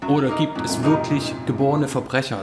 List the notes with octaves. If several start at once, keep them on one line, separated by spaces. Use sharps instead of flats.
F#2 F#3
A#3 D#4 A#4 D#5
F2 G#2 F#3
F#2 A#2
C3 A#3 D#4 A#4 D#5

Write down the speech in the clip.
Oder gibt es wirklich geborene Verbrecher?